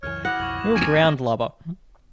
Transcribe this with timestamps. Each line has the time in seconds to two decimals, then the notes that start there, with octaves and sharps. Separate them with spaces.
0.03 C#2 F#2 E3 C#5 F6
0.25 E4 F#5 D6 D#6 A#6
0.40 B1 F2 C#6 G#6 F#7
0.61 G#1 E7
0.75 D2 F3 C4 G#5
0.95 G#1 F3 D4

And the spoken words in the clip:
Real ground lubber.